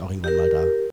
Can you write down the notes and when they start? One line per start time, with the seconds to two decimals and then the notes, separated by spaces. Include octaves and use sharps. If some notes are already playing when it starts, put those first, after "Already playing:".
0.24 G4 A#4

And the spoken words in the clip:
auch irgendwann mal da